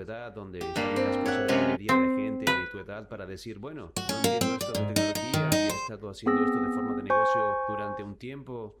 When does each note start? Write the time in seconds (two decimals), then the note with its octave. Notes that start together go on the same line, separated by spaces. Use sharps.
0.61 G4
0.76 G2 G3 A#3
0.96 C4
1.25 C#5 E5 F#5
1.48 C3 G#3 B3 C#4 F4 G4
1.89 C4
2.47 B4
3.96 F#4
4.09 C#4
4.24 A#3
4.41 C4
4.61 D5
4.75 G#2
4.96 D#4
5.15 D#4
5.34 D#3
5.52 D#4
5.69 C5
6.26 B3 C4 G#4 E6 A#6
7.10 C5 G#5 C#6